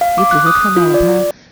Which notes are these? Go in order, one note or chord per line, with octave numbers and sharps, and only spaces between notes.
F5
D6
F#6
D#6
F4
D5